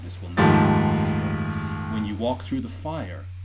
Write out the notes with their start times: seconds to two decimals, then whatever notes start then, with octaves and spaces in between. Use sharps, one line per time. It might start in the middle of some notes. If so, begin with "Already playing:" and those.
0.37 D#2 G#2 F3 A3 G4 A6